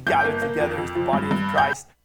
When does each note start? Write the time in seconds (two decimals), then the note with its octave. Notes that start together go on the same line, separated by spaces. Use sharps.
0.07 G1 G6
0.24 A#3
0.42 A#3
0.60 F2
0.78 F2
0.95 F3
1.13 G2
1.31 G2
1.58 G6